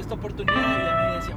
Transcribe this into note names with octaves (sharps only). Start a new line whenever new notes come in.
D5
C4
E5